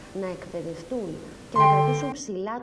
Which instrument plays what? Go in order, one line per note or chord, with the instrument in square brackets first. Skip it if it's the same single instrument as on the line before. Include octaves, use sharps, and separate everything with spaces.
[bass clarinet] D3 [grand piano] G5 C6